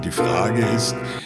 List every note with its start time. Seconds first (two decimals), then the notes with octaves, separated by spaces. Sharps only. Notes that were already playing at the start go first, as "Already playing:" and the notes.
Already playing: C2
0.17 B2 B3 F4 A4
0.62 C2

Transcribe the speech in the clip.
Die Frage ist,